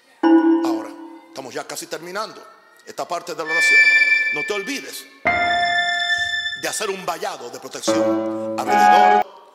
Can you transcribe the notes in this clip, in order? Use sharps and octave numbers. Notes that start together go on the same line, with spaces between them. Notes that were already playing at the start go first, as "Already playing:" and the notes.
D4 E4 C5 B5
A6 D7
F5 A6 C7
A2
G#3 F#5